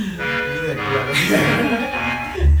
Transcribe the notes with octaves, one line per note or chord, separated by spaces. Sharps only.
C#3 G3 A#3 B4
G#2 G3 B3 G#4
A#4
G#2 D#3 A#3 C#4
G#5
E2 B2 A#3 G#5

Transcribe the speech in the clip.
ini sekuler